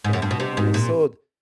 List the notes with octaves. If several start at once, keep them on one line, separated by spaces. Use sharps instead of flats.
G#2
F#2
G2
B2
C3
G#2
A#2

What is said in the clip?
כן? זה היסוד.